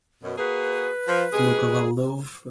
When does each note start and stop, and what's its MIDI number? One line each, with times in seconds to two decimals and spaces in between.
0.24 0.37 42
0.24 0.37 47
0.38 0.89 58
0.38 0.89 66
0.38 0.89 68
0.38 1.80 71
1.07 1.23 53
1.33 1.88 48
1.33 1.88 56
1.33 1.88 68